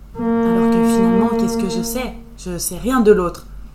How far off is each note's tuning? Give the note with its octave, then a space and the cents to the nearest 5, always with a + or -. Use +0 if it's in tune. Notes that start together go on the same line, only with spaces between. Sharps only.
A#3 -25